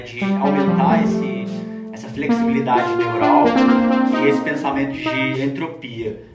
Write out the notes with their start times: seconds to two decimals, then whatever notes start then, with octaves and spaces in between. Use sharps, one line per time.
0.21 G3
0.44 G3
0.58 G3
0.68 F3
0.90 A3
2.29 A#3
2.75 F4
2.99 F4
3.21 D4
3.45 A#3
3.56 C4
3.68 A#3
3.90 C4
4.13 D#4
5.06 D#4